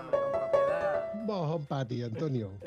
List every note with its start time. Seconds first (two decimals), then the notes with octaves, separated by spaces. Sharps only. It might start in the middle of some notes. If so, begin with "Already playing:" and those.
0.13 C#5
0.34 E5
0.53 C#5
0.67 D5
0.81 D5
0.94 E5